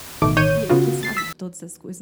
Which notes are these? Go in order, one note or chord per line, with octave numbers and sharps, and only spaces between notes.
A1 B2 D#3 A3 D6
A1 D#3 C#5 G6 D#7
C#3 B3 F4 F#4
A6 C7
E6 B6